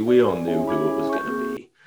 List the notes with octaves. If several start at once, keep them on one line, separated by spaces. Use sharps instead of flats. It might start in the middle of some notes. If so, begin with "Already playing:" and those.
D5
G#5
C#4 E4 G#4
B5 D6 G#6
C#6 G6
A#3 C4 G#4